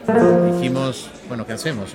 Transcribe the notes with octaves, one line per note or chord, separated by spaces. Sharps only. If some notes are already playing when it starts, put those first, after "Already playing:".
A3
A#3
F3